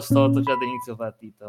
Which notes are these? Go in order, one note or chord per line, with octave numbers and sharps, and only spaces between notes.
A#2 C#4
B5